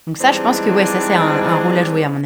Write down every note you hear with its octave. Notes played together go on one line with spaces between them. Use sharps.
E3 G3 G#3 C4 D4 D#4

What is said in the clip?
Donc ça, je pense que ouais, ça c'est un, un rôle à jouer à mon